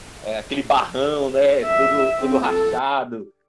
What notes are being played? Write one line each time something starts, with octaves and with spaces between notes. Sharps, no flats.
E5
C4
A4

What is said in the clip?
é, aquele barrão, né? Todo, todo rachado.